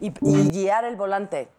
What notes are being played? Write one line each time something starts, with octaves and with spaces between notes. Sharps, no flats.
D3 G3 D4